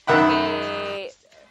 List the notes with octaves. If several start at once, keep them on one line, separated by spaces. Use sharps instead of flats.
F#2 D#3 E5 F#5 B5